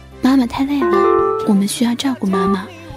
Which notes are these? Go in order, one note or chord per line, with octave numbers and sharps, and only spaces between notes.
F4
G4
A4
G4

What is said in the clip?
妈妈太累了，我们需要照顾妈妈，